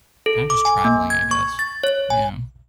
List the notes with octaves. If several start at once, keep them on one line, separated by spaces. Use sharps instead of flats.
A4
D6
G#5
A#3
G#6
C#6
A6
C#5
G#5